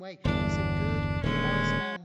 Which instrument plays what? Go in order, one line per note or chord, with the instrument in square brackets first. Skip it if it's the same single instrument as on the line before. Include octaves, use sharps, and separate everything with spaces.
[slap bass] G1 E2 [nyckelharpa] D4
[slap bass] D#1 D3 [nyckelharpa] G#3 C#4